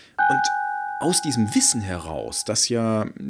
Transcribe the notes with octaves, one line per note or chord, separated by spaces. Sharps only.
G5 G#5 F#6 G6